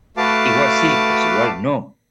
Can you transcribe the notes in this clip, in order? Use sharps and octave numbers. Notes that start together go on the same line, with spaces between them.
A3 F#4 B4 F5 A5 D6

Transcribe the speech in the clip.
Igual sí, pues igual no.